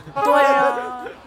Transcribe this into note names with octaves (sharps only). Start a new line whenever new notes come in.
C#4
G#4
B4
C#4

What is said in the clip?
对啊，